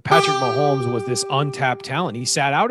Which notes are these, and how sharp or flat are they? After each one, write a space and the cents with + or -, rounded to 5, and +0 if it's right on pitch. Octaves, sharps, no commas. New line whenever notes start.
G4 +5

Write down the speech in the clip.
Patrick Mahomes was this untapped talent. He sat out